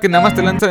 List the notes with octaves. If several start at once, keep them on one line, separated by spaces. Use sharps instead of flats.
F#2 C#3 F3 A#3 F5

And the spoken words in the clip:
que nada más te lanza